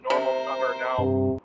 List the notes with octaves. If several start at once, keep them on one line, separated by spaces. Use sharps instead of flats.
C3 A#4 C5
G2 C3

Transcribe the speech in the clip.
normal summer now,